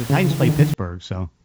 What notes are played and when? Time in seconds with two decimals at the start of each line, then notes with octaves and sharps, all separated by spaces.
0.10 C#3
0.31 E3
0.40 D#3
0.49 D3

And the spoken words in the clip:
The Titans play Pittsburgh, so.